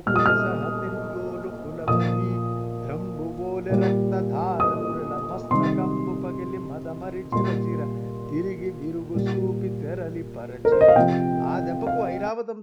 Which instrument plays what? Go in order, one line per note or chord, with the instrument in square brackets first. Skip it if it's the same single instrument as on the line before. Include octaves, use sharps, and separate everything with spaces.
[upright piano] A#2 G3 F6
D#6
F6
A#2 F3 D#6
A#2 G3
D#6
C3 D#3 G3 C6
A#2 G3 C6
A#2 G3
A#4
C5
D#5
F5
C3 F3 G5
F5